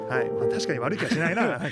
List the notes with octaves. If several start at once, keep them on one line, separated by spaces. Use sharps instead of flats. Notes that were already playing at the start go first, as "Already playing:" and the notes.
Already playing: A2 A4 C5
G4 A#4
F3 A#3
G4 A#4
A2
F3 A#3